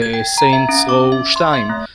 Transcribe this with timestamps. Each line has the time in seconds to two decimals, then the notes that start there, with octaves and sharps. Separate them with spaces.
0.02 G#6
0.13 G5
0.38 A#5
0.53 E5
0.69 C#4
0.89 D6
1.12 E5
1.36 C6
1.53 E5
1.69 A3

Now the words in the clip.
סיינטס רו 2.